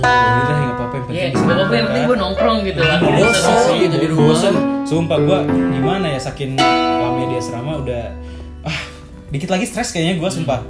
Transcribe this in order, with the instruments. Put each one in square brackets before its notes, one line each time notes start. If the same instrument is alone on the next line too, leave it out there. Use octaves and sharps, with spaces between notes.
[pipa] B3
[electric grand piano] A2 D#3 F#3 G3 C#4 F#4
C#6 D6 F6 G6 G#6
A#3 D5
C#5 D5 E5
[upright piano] F#6 A6 D7 E7 F7
C3 G#3 D4 E4 G#4
F6 D7
B4 D5 F5 F#5 A5 A#5
[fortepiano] E4
A#2
C#4
D3
F2
G4
[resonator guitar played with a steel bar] B3 E4 F#5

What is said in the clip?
ya udah ya nggak apa-apa yang penting ya bisa gak apa-apa yang penting nongkrong, gue nongkrong gitu. Iya, akhirnya bisa bosen. nongkrong. Gitu di Bo- rumah. bosen. sumpah gue gimana ya saking lamanya di asrama udah ah dikit lagi stres kayaknya gue sumpah.